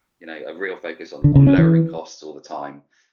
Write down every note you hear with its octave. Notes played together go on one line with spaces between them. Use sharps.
D3
C#3
C#4
E3